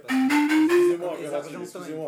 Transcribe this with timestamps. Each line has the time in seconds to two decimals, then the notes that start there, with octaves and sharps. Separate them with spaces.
0.09 C4
0.30 D4
0.49 D#4
0.69 F4